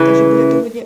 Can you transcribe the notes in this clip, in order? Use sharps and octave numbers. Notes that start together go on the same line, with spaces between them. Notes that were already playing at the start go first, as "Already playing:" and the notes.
Already playing: C#3 E3